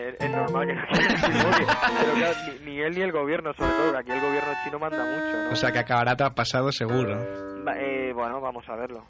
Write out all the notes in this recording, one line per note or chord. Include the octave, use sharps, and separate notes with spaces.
C3 A3 A5
A#4 F5 A5
F3 A#4
A#2 F3
A2 C4 A#4 B4
D#5 G5 A5 B5 C#6 D6
A#3 B3 C#4 F4 A4 A#4
A#4 D5
F5
C#4 E4 G#4
F#4 A5
D#4
G2